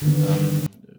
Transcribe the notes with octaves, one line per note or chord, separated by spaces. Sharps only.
D3 D#3 B3